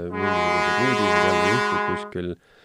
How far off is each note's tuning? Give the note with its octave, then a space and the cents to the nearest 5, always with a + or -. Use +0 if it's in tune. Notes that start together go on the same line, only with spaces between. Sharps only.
G#3 +0 F#4 +0 B5 +40